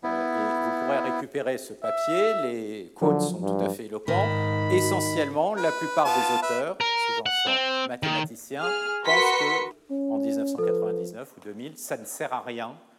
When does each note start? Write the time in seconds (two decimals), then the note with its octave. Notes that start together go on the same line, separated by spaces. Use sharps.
0.03 B3 E4
1.84 E5
3.02 D3 F3 F#3
3.42 G2
4.08 G#2 D#3 B5
5.57 B4
6.05 B3 F4 A5
6.42 B4 E5
6.81 A#4
7.26 F#5
7.47 C4
8.03 D#3
8.61 G#4 F6
9.05 F#4 A#4 B4 C6 B6 C#7
9.91 C#4
10.58 F3 A4 B4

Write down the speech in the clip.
et vous pourrez récupérer ce papier, les quotes sont tout à fait éloquents. Essentiellement, la plupart des auteurs, sous-jacents mathématiciens, pensent que en 1999 ou 2000, ça ne sert à rien